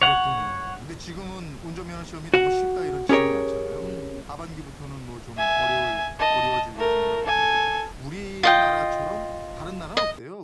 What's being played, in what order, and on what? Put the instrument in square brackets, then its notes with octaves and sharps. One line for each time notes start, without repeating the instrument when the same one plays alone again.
[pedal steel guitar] C#5 F#5
[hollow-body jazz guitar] F#4 F#5
C#4 G4 G#4 A#4 C#5
[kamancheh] E5 G#5
D#5 A5
A3 A#4
A4 G#5
[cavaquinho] F4 D#5 G5
D#5